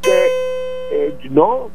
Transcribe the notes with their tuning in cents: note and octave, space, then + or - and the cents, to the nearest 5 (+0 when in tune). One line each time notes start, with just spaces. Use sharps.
C5 -40